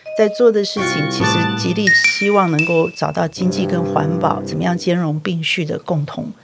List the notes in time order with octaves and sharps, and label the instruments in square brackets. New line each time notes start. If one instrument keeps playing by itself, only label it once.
[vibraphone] D#5
[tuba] C2 [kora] F4 F#4 G5 [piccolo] C#6
[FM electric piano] A2 G3 F#6 [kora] B3 D5 [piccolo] A5
[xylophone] A#6
D7
E7
[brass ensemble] C2 G2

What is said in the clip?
在做的事情，其实极力希望能够找到经济跟环保怎么样兼容并蓄的共同